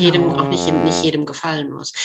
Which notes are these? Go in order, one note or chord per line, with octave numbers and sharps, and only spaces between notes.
C#3
F2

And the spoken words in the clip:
jedem, auch nicht, nicht jedem gefallen muss.